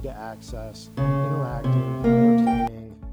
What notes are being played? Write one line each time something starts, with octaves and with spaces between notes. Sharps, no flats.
C#3
C3
A#3
G5